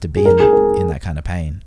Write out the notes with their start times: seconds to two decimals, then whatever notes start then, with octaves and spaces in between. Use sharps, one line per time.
0.17 G#4
0.25 A#4
0.40 G#4
0.53 A#4